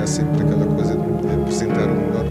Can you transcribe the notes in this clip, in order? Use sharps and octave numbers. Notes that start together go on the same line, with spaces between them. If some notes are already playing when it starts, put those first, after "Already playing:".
Already playing: D3 D#3 F#3
G#3
F3
G#3
D3 F#3 A#3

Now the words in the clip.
há sempre aquela coisa de apresentar o melhor